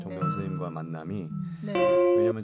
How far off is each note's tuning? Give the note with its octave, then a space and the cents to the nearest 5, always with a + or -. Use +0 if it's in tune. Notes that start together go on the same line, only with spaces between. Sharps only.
D#3 -10 E6 +0
F4 +10 C#5 -45